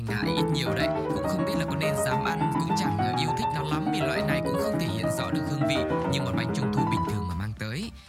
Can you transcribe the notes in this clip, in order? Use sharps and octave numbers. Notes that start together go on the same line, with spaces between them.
G#2
E3 B4
E3 A4
E3
D#2 D#5
D#3 E5
D#2 A4
D#3 B4
C#5
F#2 D#5
E3 C#5
E3
F#2
C#2 D#5
C#2 D#5
C#2 A5
C#2 G#5
E3 A5
E3 B5
G#2 A5
E3 G#5
B2 F#5
B2 G#5
E2 A5
E2 A5
D#2
D#3
D#3 F#5
D#2 E5
C#2 D#5
E3 D#5
C#3 B4
C#2 C#5
D#5
E3
F#2
E3 D#5
F#2
D#3
D#3
D#3 E5
D#2 D#5
E3 B4
F#2
F#2
E3
G#2
G#2
E3 A5
B5
E3
B5
G#2